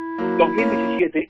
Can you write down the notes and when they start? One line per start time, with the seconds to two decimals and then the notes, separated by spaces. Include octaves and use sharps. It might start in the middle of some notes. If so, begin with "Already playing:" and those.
Already playing: E4
0.18 F#3 A#3
0.58 A#3 C#4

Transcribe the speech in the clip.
2017.